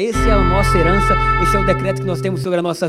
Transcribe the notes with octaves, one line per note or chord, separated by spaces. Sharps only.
F1 D2 C3 A4